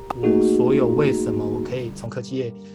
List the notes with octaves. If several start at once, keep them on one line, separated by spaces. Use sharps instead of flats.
A3 A#3 D#4 F#4 G#4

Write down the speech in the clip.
我所有为什么我可以从科技业